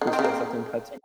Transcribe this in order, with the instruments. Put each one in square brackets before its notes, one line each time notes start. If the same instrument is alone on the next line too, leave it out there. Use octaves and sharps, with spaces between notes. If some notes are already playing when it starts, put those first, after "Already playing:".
[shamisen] D3
D#3
C4
C#3
A#3